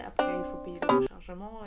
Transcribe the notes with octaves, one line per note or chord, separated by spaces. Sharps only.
C4 D4
D4
C3 B3 C#4